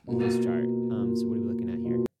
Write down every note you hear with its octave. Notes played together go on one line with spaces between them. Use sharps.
B2 A#3 F4
B2 A#3 F4
B2 A#3 F4